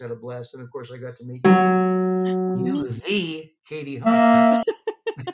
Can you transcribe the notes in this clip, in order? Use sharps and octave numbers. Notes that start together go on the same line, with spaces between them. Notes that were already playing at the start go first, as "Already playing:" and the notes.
F#3
A#3 E5